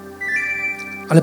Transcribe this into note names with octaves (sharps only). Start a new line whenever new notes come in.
B6
A6
D7